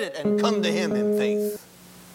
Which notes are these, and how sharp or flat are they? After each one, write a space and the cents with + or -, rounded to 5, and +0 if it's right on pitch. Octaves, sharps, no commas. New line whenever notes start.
G#3 +0
G#3 +10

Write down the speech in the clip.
it and come to Him in faith